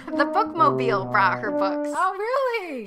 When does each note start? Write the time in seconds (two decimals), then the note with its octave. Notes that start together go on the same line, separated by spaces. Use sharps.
0.11 D#4
0.57 C3
0.98 B2
1.45 D4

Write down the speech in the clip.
the bookmobile brought her books. Oh, really?